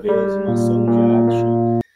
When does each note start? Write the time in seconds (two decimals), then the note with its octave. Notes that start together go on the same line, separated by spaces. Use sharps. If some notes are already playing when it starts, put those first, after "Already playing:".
0.09 G3
0.48 A#2
0.87 A#2
1.28 A#3